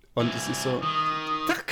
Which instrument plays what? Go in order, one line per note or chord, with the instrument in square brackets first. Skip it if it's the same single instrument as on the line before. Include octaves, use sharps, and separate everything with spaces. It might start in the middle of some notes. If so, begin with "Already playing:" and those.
[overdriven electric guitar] C2 E3
[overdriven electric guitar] D#3 [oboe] D#6